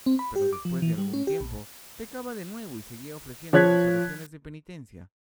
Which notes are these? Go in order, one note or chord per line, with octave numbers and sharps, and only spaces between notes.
C4
B5
G4
D6
F3
E3
G3
C#4
G4
A#1
F3 C#5 F#6 G#6 B6